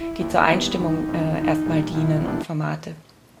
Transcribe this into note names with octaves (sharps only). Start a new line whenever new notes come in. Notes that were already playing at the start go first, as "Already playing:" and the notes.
Already playing: E4
D#2
D#3 G3 B3 E4
G1 D#4
F2 D3
A#1 D#4
A#2 G3
B1 E4
A#2 G3 B3 D4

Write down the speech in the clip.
die zur Einstimmung äh, erstmal dienen und Formate.